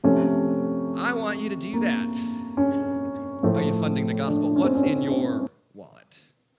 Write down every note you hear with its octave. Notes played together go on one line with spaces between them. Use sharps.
C3 F3 A3 C#4
A#3
C#4
A2 F3 A3
D4
C#4
C4
C#4
C4
C#4
C4